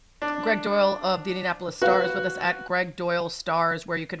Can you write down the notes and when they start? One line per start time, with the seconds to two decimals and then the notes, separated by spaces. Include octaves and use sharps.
0.22 D4
1.82 F#4 B4 F5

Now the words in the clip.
Greg Doyle of the Indianapolis Stars with us at Greg Doyle Stars, where you can